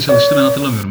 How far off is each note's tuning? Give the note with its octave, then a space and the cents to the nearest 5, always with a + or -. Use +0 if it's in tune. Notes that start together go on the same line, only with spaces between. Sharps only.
C#5 +40